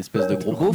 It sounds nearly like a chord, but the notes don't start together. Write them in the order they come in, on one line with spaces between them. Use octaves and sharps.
A#4 C#5 D4